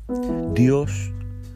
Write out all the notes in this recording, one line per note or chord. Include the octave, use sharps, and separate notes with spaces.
B3
E3
G#3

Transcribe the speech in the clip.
Dios